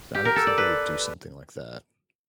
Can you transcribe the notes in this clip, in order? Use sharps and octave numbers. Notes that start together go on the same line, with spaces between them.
G4
A#4
A4
D5
B4